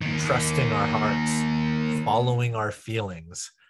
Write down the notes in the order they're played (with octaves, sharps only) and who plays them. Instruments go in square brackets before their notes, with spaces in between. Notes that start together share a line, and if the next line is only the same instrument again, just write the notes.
[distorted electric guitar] D#3 A#3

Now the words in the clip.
trusting our hearts, following our feelings,